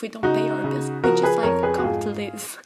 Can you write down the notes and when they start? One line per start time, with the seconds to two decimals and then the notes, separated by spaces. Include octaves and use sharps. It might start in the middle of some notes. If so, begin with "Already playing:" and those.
0.23 C#3 D#4 F#4
0.64 C#3
1.04 F3 F#4 A#4
1.23 G#4 B4
1.43 F2 A#4 C#5
1.63 G#4 B4
1.78 F#4
1.84 G#2 F4 G#4